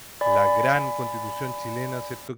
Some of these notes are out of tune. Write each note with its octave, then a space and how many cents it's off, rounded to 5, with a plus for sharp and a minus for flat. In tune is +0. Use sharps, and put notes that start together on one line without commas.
D5 +0 G#5 +0 B5 +15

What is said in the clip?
la gran constitución chilena, ¿cierto?